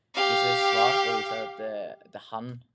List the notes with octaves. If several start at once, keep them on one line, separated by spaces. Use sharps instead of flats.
G4 F5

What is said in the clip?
vise seg svak og vise at det, det er han